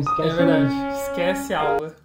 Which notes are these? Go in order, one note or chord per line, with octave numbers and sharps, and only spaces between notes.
D#6
C#4
G#4 A#4 F5